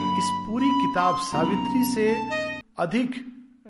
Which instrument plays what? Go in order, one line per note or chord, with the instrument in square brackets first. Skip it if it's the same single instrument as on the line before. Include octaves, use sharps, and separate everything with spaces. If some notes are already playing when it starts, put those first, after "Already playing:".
Already playing: [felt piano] G2 D3 F#3 A#3 D4 [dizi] B5
[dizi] B5
C6
[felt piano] D#2 C#3 F#3 B3 [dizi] A#5
[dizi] B5
A#5
A5
D#5